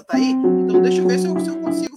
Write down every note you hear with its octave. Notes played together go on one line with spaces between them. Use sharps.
C4
F#3
F#3
F#3
E4
E4